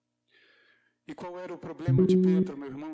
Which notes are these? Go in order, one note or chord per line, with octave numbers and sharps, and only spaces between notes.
C3
F#3
F#3